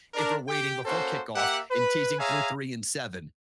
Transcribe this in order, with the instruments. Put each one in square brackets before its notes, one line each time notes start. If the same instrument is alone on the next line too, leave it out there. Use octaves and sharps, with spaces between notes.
[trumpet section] D4 A#4
G4 G5
A#3 C#4 F#4 A4 C5
A#3 G4 E5 F#5
B4
G#4 C#5 E5 F5 G#5 A#5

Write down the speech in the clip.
If we're waiting before kickoff and teasing through three and seven,